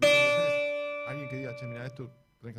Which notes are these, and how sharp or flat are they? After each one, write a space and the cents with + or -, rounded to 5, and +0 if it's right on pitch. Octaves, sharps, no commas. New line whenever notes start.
D4 -15